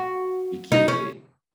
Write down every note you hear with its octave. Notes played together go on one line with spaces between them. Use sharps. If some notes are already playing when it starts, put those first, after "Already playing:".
Already playing: F#4
D#4
C#4